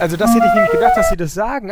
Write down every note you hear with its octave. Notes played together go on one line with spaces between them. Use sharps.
A#3
F5
E5
A#4
F#5
E5